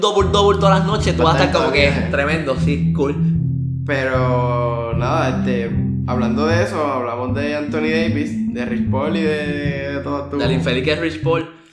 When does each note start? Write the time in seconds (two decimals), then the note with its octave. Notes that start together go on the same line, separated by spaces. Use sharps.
0.20 E2 B2 F3
0.59 E3
0.92 D3
0.98 E2 B2 D#3
1.24 D3
1.51 F#3
1.77 E2 B2 G3
1.85 G#3
1.94 G3
2.03 F#3
2.29 F3
2.56 E2 B2 E3
2.76 E3
2.96 F3
3.16 E3
3.35 F2 C3
4.14 F2 C3
4.92 F2 C3 F3
5.32 G3
5.67 F#3
5.71 F2 C3 G3
6.11 A3
6.50 G#2
7.29 G#2 A#3
7.68 A#3
7.88 A3
8.01 A3
8.08 G#2 A#3
8.28 A3
8.47 A#3
8.67 A3
8.80 A3
8.86 G#2 G#3
9.06 G3
9.26 F#3
9.46 F3
9.65 F2 C#3 F3
10.44 F2 C#3 E3
10.84 D#3
11.23 C#3